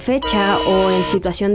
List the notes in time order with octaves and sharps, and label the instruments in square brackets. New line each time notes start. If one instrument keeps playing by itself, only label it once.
[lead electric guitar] B1 B5 [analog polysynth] D#4 A#4 F6